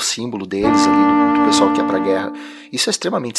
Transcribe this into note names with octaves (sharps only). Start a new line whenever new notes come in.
A#3 D4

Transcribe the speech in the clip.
símbolo deles ali, do, do pessoal que ia para a guerra. Isso é extremamente